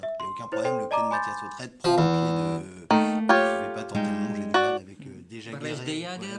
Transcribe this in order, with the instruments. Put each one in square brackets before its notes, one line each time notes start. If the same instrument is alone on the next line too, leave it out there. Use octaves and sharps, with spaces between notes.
[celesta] E5
C6
E4 C5 C#5
A4 C5 G5 C6
D5 D#5 A5 A#5 D6
G#5 B5 C6 D6 G6 A6
[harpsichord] F3
E2
[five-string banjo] D#3 [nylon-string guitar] A3 A#3
[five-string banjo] F4 G4 C#5
[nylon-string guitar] G3 G#3 D#4
[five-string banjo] F#4 D5